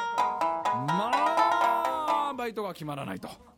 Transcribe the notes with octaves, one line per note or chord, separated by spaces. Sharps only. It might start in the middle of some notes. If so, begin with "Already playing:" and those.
Already playing: A#4
G#3 B3
E3
G#3 B3
E3 A#4
G3 A#3 B4
A#4
E3 A4
A#4
G3 A#3
C3
E3 A3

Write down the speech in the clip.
まあ、バイトが決まらないと。